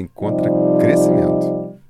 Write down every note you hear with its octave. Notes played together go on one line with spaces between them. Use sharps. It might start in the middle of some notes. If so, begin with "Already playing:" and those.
C3 F3 G3 D#4 D5 D#5